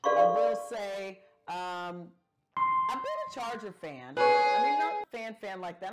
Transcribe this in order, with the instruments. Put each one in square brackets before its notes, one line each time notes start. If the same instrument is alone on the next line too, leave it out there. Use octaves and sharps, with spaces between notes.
[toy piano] A4 D5 F5 C6 C#6
[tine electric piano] C6
[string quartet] G#4 [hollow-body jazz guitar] B4 C#5